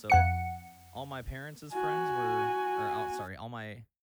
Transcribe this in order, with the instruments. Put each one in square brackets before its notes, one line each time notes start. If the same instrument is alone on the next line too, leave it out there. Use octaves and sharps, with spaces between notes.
[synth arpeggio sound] F2 F#5 C#7
[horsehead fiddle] F#4 G#5